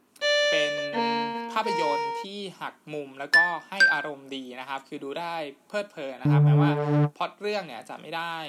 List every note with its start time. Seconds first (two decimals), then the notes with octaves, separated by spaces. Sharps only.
0.22 D5
0.93 A#3
1.64 A#4
3.34 A6
3.80 G6
6.25 D3